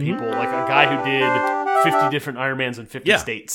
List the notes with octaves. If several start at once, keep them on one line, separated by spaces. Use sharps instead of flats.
C4
G4 B4
E4
G4 B4
D4
D4 C5
G4
G4 F#5
E5
D5
D4 E5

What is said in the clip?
people, like a guy who did 50 different Iron Mans in 50 yeah, states.